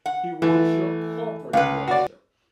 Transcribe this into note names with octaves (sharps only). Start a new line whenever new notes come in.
F#5
E3 A3
C#2 B4 F5
F#4 D5